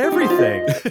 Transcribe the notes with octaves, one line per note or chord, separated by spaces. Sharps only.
G4
D#4
C5
F4
D#5